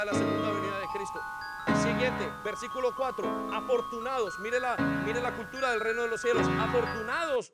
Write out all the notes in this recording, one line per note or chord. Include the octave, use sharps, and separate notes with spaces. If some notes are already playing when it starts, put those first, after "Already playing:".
G#2 D#3 A3 C#4 D#6
D#6
C#6
C#6
C6
G#5
A5
F#6
G#6
E6
E2 C#3 G#3 D#4 F#6
D#6
C#6
D#6
C#6
C6
G#3 C4 E4 A4 C#6
D#6
C#6
E6
F#6
G#6
E2 C#3 G#3 C#4 F#6
G#6
F#6
E6
F#6
C#6
E2 C#3 F#3 D#6
E6
G#6
F#6
E6